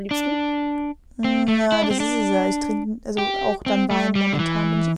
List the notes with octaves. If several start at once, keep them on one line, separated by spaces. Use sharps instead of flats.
D4
C4
A3
E4
D4
C4
D4
G4
C4
A3
G3
D3
E3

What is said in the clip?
liebsten? Mm, Ja, das ist es ja. Ich trinke, also auch dann Wein. Momentan bin ich